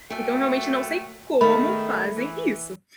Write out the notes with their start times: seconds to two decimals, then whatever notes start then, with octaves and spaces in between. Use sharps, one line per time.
0.10 A#2 F#3 A3 G5 G#5
1.41 G#2 D#3 A3 B3 B5
2.16 E3